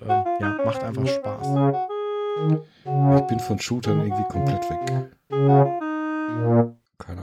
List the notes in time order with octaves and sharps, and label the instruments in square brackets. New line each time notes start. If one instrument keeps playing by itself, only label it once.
[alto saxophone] F#4
F4
D#4
C#4
C4
[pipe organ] C3
[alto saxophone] C#4
C4
[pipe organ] C#3 [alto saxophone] F#4
[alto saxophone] G#4
F#4
G#4
[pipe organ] D#3
[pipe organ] C#3 [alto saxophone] F#4
[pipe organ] D#3 [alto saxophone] G#4
[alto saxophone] F#4
[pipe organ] C#3 [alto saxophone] F4
[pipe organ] C3
[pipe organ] C#3 [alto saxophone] G#4
[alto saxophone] F#4
F4
D#4
[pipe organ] A#2